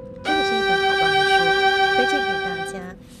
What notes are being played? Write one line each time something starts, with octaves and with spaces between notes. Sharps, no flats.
G4 G5